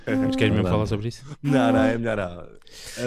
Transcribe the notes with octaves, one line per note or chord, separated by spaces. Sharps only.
C4
C4